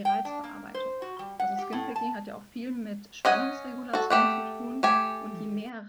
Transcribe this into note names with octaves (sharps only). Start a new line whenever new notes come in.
G5
D4
A#3
C5
F#4
G3
F#5
G4
A2
A5
C#4 D#5 F#5 G#5
F#4 A4
A3 G4 F#5
A3 G4 G#5